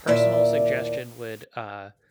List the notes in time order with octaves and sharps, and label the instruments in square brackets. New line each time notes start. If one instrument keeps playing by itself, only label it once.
[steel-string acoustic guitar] D#2 A#2 E4 D5 E5